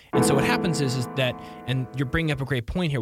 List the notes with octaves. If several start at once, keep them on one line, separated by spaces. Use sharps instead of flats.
G#2 E3 A3 B3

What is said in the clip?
and so what happens is is that, and you're bringing up a great point here,